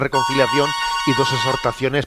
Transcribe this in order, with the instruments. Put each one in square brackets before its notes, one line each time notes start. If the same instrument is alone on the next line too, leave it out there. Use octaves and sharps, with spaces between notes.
[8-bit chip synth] A#5 C#6 F#6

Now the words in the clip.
reconciliación y dos exhortaciones